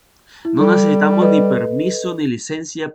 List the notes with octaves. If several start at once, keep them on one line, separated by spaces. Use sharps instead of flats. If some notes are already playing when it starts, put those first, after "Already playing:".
E4
G3 A4
A4 B4 D#5